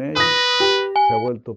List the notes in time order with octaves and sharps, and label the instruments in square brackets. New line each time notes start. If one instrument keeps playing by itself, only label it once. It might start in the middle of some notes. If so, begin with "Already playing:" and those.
[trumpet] B4 [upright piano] D#6 A#6
[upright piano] G4
[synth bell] G#5